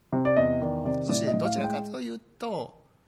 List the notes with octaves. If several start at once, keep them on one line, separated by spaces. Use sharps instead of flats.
C3
D5
E2 D#5
D#3 D5
C3 D5
A2 D5
D#5
A2
F5
G#3
G5